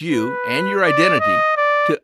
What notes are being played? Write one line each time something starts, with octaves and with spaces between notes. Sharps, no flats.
B4
D5
D#5
D5